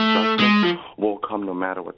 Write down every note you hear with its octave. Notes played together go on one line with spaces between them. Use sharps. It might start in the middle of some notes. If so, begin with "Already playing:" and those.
Already playing: A3
G#3
F3